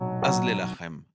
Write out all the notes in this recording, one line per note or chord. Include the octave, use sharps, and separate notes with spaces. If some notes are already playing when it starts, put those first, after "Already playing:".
Already playing: B2 F#3
F#3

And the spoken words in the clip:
אז ללחם.